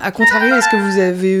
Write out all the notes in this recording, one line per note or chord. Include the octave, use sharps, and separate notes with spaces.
A#5
B4
G5
F5
A5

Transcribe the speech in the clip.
a contrario, est-ce que vous avez